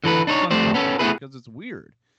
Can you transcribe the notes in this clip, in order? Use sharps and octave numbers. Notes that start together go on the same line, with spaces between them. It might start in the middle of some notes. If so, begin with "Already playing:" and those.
D3 E3 A4 B4
D4 D#4 C5 C#5
F2 G3 A3 C5 D5
B3 C#4 A4
A3 B3 C4 E4 G#4 B4